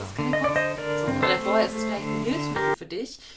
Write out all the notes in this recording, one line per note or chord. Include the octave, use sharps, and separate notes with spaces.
D3
D#5
D3 D5
C5 D#5
D3 A#4 D5
C4
A4 C5
A3
A3
D3
D3
D3 G4 A#4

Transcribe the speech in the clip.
ist es keine Kunst. So. Ja. Oder vorher ist es vielleicht ein Hilfsmittel für dich,